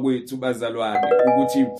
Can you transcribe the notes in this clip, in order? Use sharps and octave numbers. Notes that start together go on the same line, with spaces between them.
F#5
D5
B4
D#5
G#5